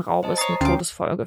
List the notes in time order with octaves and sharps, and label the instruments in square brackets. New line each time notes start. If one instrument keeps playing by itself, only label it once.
[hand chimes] C5 D#5 A5
[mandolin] C#5 A5 [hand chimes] A#5 D#6 C7
[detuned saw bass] D2 [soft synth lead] C#4 [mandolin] F4 D6 [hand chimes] G5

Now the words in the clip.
Raubes mit Todesfolge